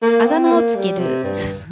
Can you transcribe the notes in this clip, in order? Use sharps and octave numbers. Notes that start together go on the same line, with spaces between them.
A#3
C4
C4
A#3
G3
C3
G2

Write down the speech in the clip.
あだ名をつける